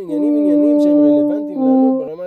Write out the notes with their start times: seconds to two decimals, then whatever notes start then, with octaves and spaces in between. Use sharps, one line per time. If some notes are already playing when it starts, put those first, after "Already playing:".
0.10 D4
1.56 C4